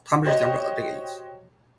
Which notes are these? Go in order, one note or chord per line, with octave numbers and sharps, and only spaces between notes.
F#4 G4 C5 C#5 D#5